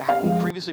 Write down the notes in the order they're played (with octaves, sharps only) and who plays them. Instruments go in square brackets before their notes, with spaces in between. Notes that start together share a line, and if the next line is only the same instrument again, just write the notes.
[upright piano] F5
F3 G#3